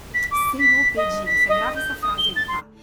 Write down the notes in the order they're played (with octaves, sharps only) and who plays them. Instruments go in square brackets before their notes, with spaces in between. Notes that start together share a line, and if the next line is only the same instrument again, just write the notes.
[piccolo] B6
D6
B6
D#5
B6
D#5
G6
D#6
G7
A6
C6